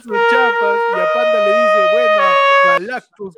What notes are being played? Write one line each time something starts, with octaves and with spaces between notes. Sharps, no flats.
A#4
A#4
D#5
C#5